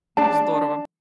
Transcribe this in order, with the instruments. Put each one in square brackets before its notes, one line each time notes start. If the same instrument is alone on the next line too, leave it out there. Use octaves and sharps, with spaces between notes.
[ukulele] D4 D5 A5